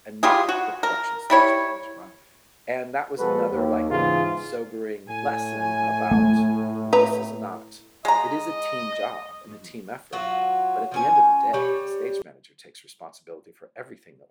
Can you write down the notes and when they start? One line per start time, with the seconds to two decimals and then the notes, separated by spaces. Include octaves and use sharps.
0.23 G3 F4 G4 G#4
0.49 F#4
0.83 A#4
1.30 G3 E4 C#5
3.18 F3 G#3 F#4 A4 B4
3.52 D#2
3.90 E2 G#2 C#3 E3 F4 G#4
5.08 A2 G#5
6.11 A3
6.93 B4 A#5
8.05 G#3 D#5 A#5
10.13 F#3 F4 F#4
10.92 F3 C#4 G#5
11.53 G3 C#5